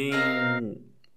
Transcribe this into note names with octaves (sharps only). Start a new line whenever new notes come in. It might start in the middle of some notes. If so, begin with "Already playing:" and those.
C4 D#4 A#4 F5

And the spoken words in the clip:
em,